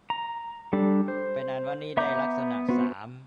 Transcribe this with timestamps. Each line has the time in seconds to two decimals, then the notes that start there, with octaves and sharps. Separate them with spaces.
0.10 A#5
0.73 G3 D4 A4
1.08 C5
1.97 B3 E5 A#5 D6 G6
2.69 B3 C4 F#4